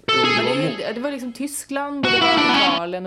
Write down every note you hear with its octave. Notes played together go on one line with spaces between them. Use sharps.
A4
G#4
F#4
E4
D4
B3
C#4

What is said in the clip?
Jo, men det men var det, ju, det var liksom Tyskland och det var Italien